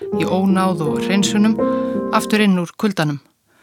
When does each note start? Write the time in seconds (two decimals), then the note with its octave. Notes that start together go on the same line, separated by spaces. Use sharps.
0.01 G4
0.12 G2 G#3 G#4
0.49 F3
0.85 G#3 A#3 A#4
1.22 C2
1.58 A#3 C4 C5
1.95 G3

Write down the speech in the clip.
í ónáð og hreinsunum aftur inn úr kuldanum.